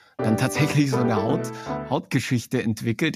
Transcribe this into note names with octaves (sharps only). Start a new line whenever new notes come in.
B2 A3 D4 G4
G2 G3 B3
A2 G3 B3 A4
G4
E4 A4
B2 A3
D2 D3 B3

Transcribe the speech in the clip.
dann tatsächlich so eine Haut, Hautgeschichte entwickelt.